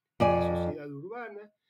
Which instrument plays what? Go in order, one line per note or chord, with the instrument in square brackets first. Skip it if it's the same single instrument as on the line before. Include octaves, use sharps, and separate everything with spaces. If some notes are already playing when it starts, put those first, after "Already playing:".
[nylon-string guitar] F2 D5 G#5